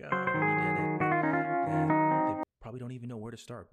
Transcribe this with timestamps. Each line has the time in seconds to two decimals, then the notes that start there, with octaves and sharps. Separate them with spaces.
0.12 F#3 C5
0.27 C5
0.34 D#3
0.42 G#4
0.57 F#3
0.78 D#3
1.00 D#3 F#4
1.12 F4
1.23 C#4 D#4
1.33 F4
1.45 C#4
1.67 D#3
1.89 F#3 D#4
2.11 C4